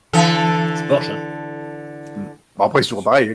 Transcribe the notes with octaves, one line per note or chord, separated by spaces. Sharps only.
D3 E3 A4